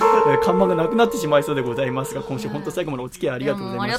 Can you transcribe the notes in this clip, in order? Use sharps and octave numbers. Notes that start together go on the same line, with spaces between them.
A4 A#4 C5 C#5